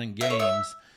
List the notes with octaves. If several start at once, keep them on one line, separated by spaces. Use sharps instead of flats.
E5
C#5
E5